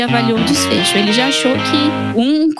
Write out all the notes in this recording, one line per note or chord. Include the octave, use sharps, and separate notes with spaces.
C3
F2 E3
F#2 F#3
F4 G4
D#4 A#4
G#2 C4